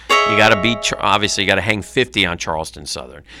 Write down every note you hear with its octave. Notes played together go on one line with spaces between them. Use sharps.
G#4 C#5 D#5 E5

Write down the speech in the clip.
You got to beat. Obviously, you got to hang fifty on Charleston Southern.